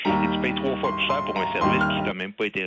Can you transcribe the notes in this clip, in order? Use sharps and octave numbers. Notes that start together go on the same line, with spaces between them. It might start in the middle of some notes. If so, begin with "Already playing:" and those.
D#2 D#3 G3 A#5
C6
C6
A#5
D#2 D#3 G3 C6
F6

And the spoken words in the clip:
et tu payes trois fois plus cher pour un service qui t'a même pas été